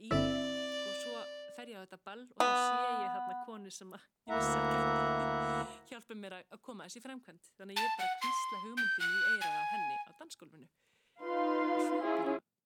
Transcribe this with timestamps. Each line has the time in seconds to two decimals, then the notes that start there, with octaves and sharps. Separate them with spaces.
0.11 G1 D3 C4 E4 D5 E5
2.40 B3
4.29 D2 A#3 E4 E5 F#5 A#5
7.76 A5
7.99 F#5
8.22 C6
8.77 G6
9.00 F#6
9.41 G#5
11.21 D#4 F4 B4 F5 C6
12.03 C#4 E4 F4 G#4